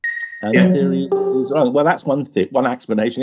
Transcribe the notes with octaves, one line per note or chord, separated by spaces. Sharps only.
A#6
F#3
G4